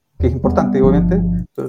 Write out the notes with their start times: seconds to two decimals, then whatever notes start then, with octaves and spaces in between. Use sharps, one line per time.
0.20 E2
0.44 G3 B3
0.83 G1 B2 F3 D4